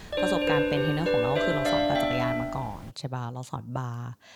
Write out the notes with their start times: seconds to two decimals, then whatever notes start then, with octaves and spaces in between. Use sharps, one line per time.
0.13 D5
0.17 D4 C5
0.42 C5
0.47 D4 B4
0.76 G4 C5
1.06 G4 B4 D5
1.36 D4 C5 E5
1.65 D4 D5 F5
1.95 B3 E5 G5